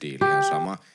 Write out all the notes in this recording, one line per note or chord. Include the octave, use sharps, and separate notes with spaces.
G4